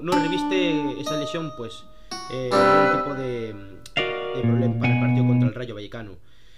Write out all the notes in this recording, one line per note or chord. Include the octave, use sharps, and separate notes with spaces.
D4
D#5
F#4
G2 G3 C4 D4 B4 E6
F#4 A#4 D5 D#5 F5
A#2
B2 F#5 G#5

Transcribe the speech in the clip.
no reviste esa lesión, pues eh, ningún tipo de, de problema para el partido contra el Rayo Vallecano.